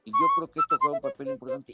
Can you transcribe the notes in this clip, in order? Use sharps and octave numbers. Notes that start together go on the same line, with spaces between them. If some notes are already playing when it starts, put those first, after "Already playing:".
C#6
C6
C#6
E6
E6
C6
E5
C#5
C5
C5